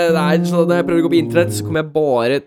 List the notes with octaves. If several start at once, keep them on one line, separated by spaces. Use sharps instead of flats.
F3
C#3
A#2
G#2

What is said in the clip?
det er sånn at når jeg prøver å gå på internett, så kommer jeg bare